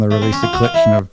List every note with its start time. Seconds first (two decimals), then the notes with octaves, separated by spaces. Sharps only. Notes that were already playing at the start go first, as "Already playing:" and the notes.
0.11 A3
0.22 C4
0.32 C#4
0.43 F4
0.53 F#4
0.63 F4
0.74 E4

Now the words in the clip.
they released a collection of